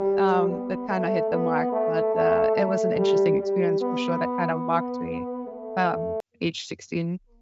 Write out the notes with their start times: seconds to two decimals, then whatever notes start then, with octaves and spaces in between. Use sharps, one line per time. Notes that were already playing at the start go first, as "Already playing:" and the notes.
Already playing: G3
0.49 B3
0.89 A3
1.31 B3
1.72 A3
2.15 A3
2.56 A3
2.97 G3
3.39 G3
3.81 B3
5.47 A3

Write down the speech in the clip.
um, that kind of hit the mark, but uh, it was an interesting experience for sure. That kind of marked me, um, age 16.